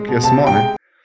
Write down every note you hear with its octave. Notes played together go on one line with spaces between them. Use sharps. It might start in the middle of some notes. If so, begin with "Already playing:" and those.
Already playing: G#3
B2
C3 A5
C3
G5
G#3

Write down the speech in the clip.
kje smo. Ne.